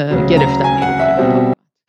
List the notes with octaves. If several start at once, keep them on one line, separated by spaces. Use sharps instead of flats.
D2 C#3 F#3
A#5
G#5
F#5
E5
B2 G3 C4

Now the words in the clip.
گرفتن نیروهای مقاومت.